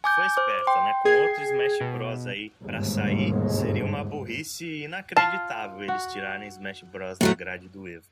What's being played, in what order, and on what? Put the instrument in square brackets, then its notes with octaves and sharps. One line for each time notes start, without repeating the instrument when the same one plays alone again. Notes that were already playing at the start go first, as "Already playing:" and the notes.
[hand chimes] G#5 D6 G6
C5 D6
[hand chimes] G5 [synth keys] C6
[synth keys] G#4 G#6 C7
B2
[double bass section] G1 D#2 G#2 B2 G#3
[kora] F4 F5 [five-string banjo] A5
[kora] F#4
[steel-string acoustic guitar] A2 F#3 A3